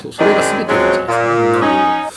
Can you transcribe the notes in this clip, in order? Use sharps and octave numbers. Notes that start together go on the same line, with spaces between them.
F#2 D#3 G#3 C4 D4 D#4
F3 F#3 G#3 C4 C#4
A#2
C#4 D#4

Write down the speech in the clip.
そそれが全てなんじゃないですかね。うんなるほど。